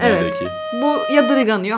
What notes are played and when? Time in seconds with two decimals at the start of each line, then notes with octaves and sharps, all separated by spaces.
0.04 C#5
0.45 D#5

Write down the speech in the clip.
Evet. Bu yadırganıyor.